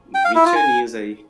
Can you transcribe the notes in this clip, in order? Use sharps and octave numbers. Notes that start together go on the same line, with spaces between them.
G5
F5
E4
F4
G#5